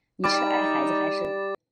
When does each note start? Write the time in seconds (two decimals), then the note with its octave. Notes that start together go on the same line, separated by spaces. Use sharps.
0.24 G3 D#4 D5 D6 A6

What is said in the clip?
你是爱孩子还是